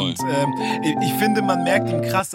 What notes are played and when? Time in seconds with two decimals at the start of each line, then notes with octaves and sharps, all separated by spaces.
0.19 C3 A#5
0.34 A#5
0.44 A5
0.58 A3 G5
0.70 A5
0.97 C3 G5
1.22 G5
1.35 C3
1.43 G5
1.48 F5
1.68 D5
1.73 A#2 E5
1.93 D5